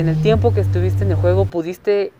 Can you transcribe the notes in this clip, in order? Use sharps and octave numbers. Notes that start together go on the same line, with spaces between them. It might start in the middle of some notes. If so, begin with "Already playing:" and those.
Already playing: D#3
F2
G2